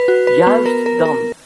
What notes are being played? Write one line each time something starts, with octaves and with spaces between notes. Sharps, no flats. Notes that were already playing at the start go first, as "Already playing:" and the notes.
Already playing: B4
F#4
B4
B3
A#4
A#4
A#4